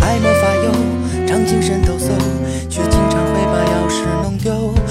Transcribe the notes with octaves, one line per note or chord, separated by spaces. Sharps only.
D5
B3
F#4
C3
A3 E4 D#5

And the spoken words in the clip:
魔法油，常精神抖擞，却经常会把钥匙弄丢。